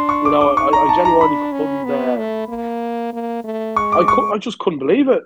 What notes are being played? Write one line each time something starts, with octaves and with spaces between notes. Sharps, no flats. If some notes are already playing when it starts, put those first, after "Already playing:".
Already playing: D4 C6
C#6
D6
D6
D#4 C#6
A#5
A5
A#5
D4 B5
C#4
B3
A3
A#3
A#3
A3
G#3 C#6
D6
C#6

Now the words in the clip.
You know, I, I genuinely couldn't. Uh, I could, I just couldn't believe it.